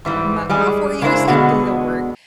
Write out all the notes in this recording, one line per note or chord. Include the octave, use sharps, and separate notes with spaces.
G#2 E3 G3
G3 G#3 G#4
C#3 G#3 A#3 D4 E4 C5
B2 D3 G#3 B3 F#4